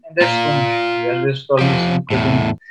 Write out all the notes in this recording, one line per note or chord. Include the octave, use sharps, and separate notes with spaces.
F4 A#5
F3 G4
E2 A2